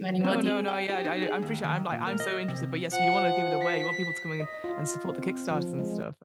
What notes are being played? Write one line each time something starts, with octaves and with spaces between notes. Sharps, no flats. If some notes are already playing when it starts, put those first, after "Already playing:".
C4
G#4
G5
G4
D#4
G#4
D#2
D#3
A#2
A#4
D#5
C3
F3 F#5
B6
D#5
F4
C4
F3
G#3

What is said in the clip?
many no, more. No, no, no. Yeah, I, am pretty sure. I'm like, I'm so interested, but yes, you don't want to give it away. You want people to come in and support the Kickstarters and stuff.